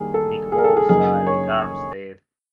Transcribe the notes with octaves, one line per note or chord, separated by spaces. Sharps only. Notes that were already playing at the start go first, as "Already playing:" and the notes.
Already playing: D#3 G3 A#3 G#4
A4
G#4
A#4
A4
G#4
F#2 C#3 F#3 A#3 D#4 G#4
C#5